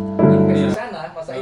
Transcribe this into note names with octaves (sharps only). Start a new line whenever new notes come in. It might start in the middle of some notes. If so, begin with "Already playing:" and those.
Already playing: G2 A3 E4
G2 D3 F#3 A3 E4